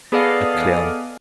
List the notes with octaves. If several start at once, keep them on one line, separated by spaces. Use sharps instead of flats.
B3 G#4 A4 D5 D#5 F5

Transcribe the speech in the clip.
abklären.